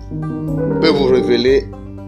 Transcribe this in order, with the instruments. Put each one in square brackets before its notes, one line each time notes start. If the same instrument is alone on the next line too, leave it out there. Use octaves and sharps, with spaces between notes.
[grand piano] D#3
D#3
C#4
B4
G3 A#4
F#3 A4
F#3
G4
D4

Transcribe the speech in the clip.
peut vous révéler